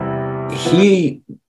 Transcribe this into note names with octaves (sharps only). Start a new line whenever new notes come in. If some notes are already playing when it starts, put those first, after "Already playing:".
Already playing: E2 C3 G3 B3 E4
F3 B3 E4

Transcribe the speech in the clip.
he